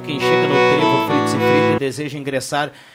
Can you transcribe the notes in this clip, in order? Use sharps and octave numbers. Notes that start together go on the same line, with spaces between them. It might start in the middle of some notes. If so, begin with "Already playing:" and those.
Already playing: B2 F#3
F#4 B4
F#4 B4
E4 A4
A2 E3 D4 F#4
F#4 B4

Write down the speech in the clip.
quem chega no trevo Fritz e Frida e deseja ingressar